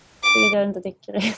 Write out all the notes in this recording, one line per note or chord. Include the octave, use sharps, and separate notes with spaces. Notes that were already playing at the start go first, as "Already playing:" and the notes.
D6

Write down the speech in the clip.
Vilket jag inte tycker är